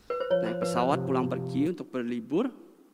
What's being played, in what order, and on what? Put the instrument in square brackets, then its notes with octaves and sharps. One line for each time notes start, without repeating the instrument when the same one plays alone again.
[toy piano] B4
C5
[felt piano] F3 [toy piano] C#5
[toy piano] C5
[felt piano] F3 [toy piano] B4
[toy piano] C5
[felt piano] C3
C3